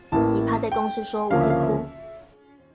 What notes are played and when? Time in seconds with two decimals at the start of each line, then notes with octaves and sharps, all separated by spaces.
0.12 A1 A2 E3 A#3 A5
0.72 G5
1.30 D2 C#3 F3 A#3 C#4 F5
1.41 E5
1.50 F5
1.60 E5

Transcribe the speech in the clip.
你怕在公司说我会哭？”